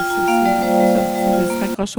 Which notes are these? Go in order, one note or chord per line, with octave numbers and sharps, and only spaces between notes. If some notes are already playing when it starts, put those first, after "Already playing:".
Already playing: F4 G5
F4 A#5
A#3 F5
G3 D5
G3 C5
G3
G3
G3
F4
A#3